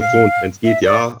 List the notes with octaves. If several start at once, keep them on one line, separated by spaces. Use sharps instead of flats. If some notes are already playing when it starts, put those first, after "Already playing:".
Already playing: F5
E5
D5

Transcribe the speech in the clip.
okay. schon, wenn es geht, ja,